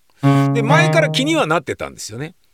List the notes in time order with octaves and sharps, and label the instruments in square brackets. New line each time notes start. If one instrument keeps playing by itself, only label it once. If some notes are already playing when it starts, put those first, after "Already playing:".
[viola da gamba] C#3
D#3